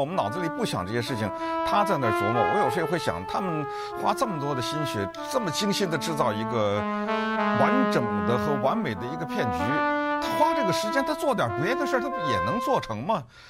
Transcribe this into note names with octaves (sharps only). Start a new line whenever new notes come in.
D4
D4
E4
E4
F4
G#4
A4
G#4
F4
E4
D4
A3
G#3
A3
G#3
G#3
A3
B3
B3
D4
E4
E4
E4
F4
C5